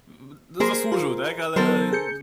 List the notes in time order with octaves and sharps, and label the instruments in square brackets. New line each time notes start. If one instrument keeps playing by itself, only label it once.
[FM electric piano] A#3 [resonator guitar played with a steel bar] G#4 A#4 C5
[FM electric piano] F4
[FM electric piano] F#3 B3 [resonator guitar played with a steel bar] A4 A#4 C5
[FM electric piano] G#4 G6 C#7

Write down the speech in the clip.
zasłużył, tak? Ale no.